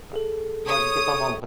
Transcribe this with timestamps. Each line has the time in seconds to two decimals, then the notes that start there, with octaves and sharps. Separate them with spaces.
0.13 G#4 A4
0.67 C#5 D#6